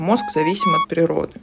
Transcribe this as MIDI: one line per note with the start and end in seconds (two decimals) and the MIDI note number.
0.16 0.30 80
0.35 0.51 82
0.60 0.83 85